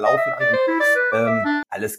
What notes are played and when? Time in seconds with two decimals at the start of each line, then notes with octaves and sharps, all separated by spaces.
0.05 D#5
0.17 E5
0.40 D5
0.53 C5
0.68 E4
0.80 D5
0.96 B4
1.12 D6
1.27 E5
1.45 D4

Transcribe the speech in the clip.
Laufen an und ähm, alles